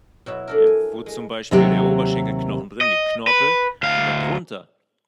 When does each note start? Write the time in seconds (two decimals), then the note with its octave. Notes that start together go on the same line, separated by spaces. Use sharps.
0.26 B2 F#3 E4
0.48 D4 A4 A#4
0.67 G#5
1.06 G#3
1.51 D#2 C3 F#3 G4
2.81 D#5
3.27 B4
3.83 D2 F5